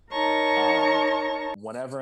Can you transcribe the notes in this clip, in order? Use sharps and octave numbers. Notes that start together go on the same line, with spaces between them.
D#4 A#4 C#5 A5 A#5 C#6